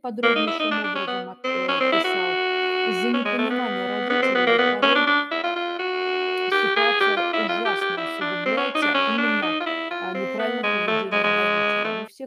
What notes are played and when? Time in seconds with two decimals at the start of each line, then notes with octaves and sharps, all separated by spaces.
0.23 A#3
0.36 D#4
0.47 E4
0.60 D#4
0.71 D4
0.84 D4
0.95 C#4
1.07 B3
1.44 C4
1.68 C#4
1.81 C4
1.92 E4
2.04 F#4
3.14 C#4
3.25 G#3
3.38 A3
3.50 B3
4.10 B3
4.22 C4
4.35 B3
4.47 A#3
4.59 B3
4.83 C#4
4.95 D4
5.07 D4
5.31 E4
5.44 F4
5.56 F4
5.79 F#4
6.52 G4
6.76 G#4
7.01 G4
7.17 F4
7.33 E4
7.49 F4
7.65 G4
7.81 G4
7.97 E4
8.21 D4
8.46 C4
8.57 C#4
8.75 D#4
8.82 D4
8.94 C#4
9.18 D4
9.42 D#4
9.61 F4
9.66 E4
9.91 F4
10.15 C4
10.39 B3
10.63 G#3
10.88 A3
11.12 G#3
11.24 G#3
11.84 A3